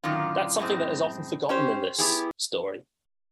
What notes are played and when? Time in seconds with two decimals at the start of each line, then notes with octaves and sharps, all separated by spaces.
0.04 F#2 A2 D3 D#3 F4
0.59 F#2 A2 G#3 C4
1.49 C#4 G4 C5
1.98 B3 E4 G4 G#4